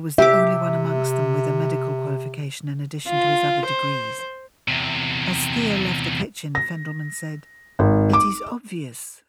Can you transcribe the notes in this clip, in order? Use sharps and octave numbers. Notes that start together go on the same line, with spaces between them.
C3 G4 E5 D6
F4
C5
E2 C3
A#6
G#1
D6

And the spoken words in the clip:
was the only one amongst them with a medical qualification in addition to his other degrees. As Thea left the kitchen, Fendelman said, It is obvious